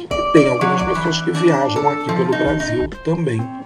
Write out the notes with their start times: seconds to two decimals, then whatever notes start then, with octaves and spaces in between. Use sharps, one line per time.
0.11 D5
0.37 D5
0.61 F#3
0.79 D5
0.95 E3
1.35 D4
1.76 A4
2.09 F3
2.32 D#4
2.60 D#4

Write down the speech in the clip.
E tem algumas pessoas que viajam aqui pelo Brasil também.